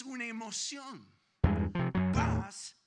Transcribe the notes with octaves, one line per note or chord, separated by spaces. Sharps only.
E2 G2 G#3
C3 F3
F#2 F#3
D#2 A2